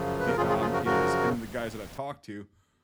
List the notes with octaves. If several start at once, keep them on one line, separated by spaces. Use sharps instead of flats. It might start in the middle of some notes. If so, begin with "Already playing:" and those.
Already playing: F#2 C#3 F3
B4
A#4
F#2 C#3 F3 F4 G#4
F4 G#4
F4 G#4
F#4 A#4
F#2 C#3 F3 F#4 A#4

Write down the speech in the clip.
Vietnam is, and the guys that I've talked to